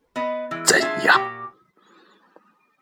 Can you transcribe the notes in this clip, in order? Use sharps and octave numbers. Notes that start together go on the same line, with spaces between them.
B3 B4 D#5
E3 G#3
D4 F4 G#4 E5
A#2 F#4 G4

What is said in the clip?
怎样。